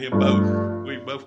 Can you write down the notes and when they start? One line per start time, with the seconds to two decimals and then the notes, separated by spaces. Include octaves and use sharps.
0.12 G2 F3 A3